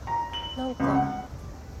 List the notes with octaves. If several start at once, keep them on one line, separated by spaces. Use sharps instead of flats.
A#5
F#7
C#2
F#5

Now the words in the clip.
なんか